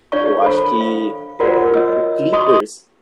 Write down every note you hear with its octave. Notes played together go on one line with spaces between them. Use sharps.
D4 C#5 D5 F5 C#6
A4 C5 B5
F5
F4 F#4 A#4 C5 D5 F#5
C#5 D#5 E6
F#4 D#5 C6 C#6 D#6